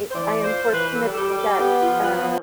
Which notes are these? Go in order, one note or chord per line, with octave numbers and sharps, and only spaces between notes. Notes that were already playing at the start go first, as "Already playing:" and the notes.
C5
E3 D5
F4 C5
E3 B4
A4
G3
A4
G4
G3
A4
B3 G4
F4
F3
B4
B3